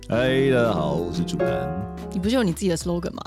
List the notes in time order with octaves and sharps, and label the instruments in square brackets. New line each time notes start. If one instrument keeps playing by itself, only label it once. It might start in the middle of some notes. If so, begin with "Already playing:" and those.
[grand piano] D#3
F3
F#3
G#3
F3
[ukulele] F4 G#4 C#5 F#5
[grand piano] G#3